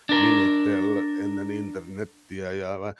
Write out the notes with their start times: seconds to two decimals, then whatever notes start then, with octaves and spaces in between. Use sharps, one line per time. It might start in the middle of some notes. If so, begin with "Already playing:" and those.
0.09 D4 A#4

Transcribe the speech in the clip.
Minitel ennen internettiä ja,